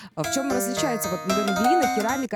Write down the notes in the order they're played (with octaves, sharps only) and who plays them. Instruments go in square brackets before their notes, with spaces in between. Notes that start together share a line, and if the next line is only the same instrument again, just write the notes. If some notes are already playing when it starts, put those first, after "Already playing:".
[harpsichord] E4 [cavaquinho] F5
[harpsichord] G3
D#3
D#4
[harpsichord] C4 [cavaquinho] E5
[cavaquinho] F5
[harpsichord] D#4
[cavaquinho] F#5
[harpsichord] C4 [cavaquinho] F#5
[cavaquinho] F5
[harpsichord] C4